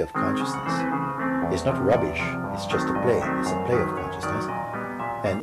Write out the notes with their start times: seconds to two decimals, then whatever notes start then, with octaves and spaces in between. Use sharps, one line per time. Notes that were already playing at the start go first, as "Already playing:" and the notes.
Already playing: A5
0.15 D#3 G#3 C4
0.40 C#3
0.54 F#5
0.66 E3 A3 C4 C5
0.80 B4
0.92 C#3 C5
1.18 E3 A3 C4
1.42 E2
1.69 C3 F3
1.94 E2 D5
2.19 C3 F3
2.44 G2
2.71 D#3 F#3 A3 C4
2.95 G2 D#5
3.21 D#3 F#3 A3 C4 E5
3.46 F#2 F5
3.72 D#3 F#3 B4
3.97 F#2 C#5
4.23 D#3 F#3 D5
4.48 A#2 D#5
4.73 G3 B3
4.99 A#2 E5
5.25 G3 F5